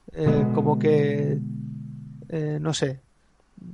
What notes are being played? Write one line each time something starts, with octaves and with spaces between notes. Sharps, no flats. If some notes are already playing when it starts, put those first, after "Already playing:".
B2 D3 G#3 B3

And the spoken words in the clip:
Eh, como que, eh, no sé,